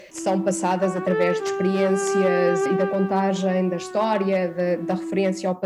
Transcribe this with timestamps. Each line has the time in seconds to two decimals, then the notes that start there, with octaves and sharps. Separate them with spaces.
0.13 E4
0.78 F#4
1.09 A4
1.43 G4
3.38 F#4
4.66 E4